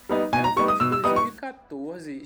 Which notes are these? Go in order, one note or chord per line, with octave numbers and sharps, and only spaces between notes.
G3 B3 D#4
B2 G#5
A#5
G3 B3 D#4 C#6
D#6
B2 E6
E6
G3 B3 D#4 D#6
C#6